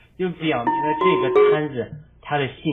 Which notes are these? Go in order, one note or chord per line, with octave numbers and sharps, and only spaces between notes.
E4
F#4
G#4